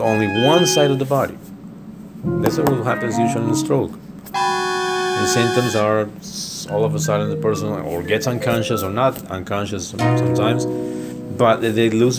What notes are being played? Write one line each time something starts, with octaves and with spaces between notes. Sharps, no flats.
G#5
F#4 G7
E1 F3 F4
C#3 F#3 B3 E4
G#3 D#4
C#3 A#3
D#4
F#4 G5 G#5 B5 G6 A6
D#3
G6
A#4
D4
A4
E5
C5
E6
B2 D#4 F4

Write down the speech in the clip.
only one side of the body. That's what happens usually in a stroke. The symptoms are all of a sudden the person or gets unconscious or not unconscious sometimes, but they lose